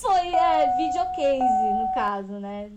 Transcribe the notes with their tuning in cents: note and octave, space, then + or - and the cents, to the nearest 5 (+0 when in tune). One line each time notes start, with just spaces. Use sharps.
F#5 -5
F#5 +35